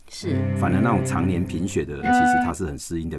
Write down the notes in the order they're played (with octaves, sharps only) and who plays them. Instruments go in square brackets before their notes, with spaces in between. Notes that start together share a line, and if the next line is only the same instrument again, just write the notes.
[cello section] G2 C3
[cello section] B3 [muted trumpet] F#5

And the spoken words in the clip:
是，反而那种常年贫血的人，其实他是很适应的。